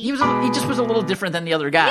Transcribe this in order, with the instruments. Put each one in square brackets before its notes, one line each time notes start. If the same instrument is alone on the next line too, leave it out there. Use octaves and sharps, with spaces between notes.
[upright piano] B2 G#3 B3 B5 D6